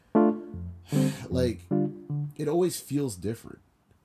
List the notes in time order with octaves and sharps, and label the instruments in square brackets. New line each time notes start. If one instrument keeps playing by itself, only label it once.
[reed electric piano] A3 D4 F4
F2
D3 G3 C4
F2
D3 G3 D4 F4
D3